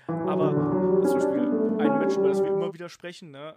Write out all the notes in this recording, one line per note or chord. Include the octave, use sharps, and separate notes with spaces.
E3
F#3
D3
E2
F#3
G3
C#4
D4
B3
A3
A3
C#4
G3
G3
G3